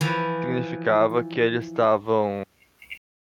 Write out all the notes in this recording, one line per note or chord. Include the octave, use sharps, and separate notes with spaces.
E3 F3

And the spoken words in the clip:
significava que eles estavam